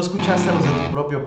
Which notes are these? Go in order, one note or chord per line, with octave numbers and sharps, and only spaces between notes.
G#2 F3
E2